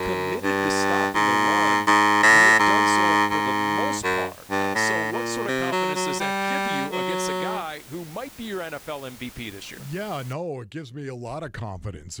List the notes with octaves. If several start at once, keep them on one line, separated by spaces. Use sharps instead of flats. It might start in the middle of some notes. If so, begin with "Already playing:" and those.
Already playing: F#2
G2
G#2
G#2
A2
G#2
G#2
F#2
G2
A2
A#2
C3
F#3
F#3
G3
F#3